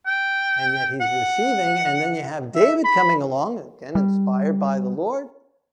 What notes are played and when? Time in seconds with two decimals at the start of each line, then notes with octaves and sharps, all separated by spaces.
0.06 G5
1.01 F#5
2.55 E5
2.85 B5
3.95 G3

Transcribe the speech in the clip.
and yet he's receiving. And then you have David coming along, again, inspired by the Lord,